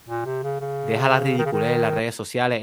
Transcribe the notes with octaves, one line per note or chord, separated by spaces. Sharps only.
A#2
C3
C#3
C#3
D#3
C#3
D#3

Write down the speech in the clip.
Deja la ridiculez en las redes sociales.